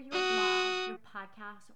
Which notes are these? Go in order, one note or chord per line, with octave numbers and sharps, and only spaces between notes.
F#4 D#6